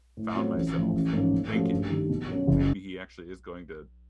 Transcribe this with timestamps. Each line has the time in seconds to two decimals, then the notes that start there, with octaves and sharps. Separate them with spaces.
0.17 A2
0.35 F#3 A3 C4 F4
0.55 A1
0.74 A2 F3
0.94 A1
1.13 G#2 F3 A#3 C#4
1.33 A#2
1.52 F3 A3 C#4 F#4
1.71 G2
1.90 D#3 G3
2.09 B2
2.28 F#3 A#3 C#4
2.47 F#1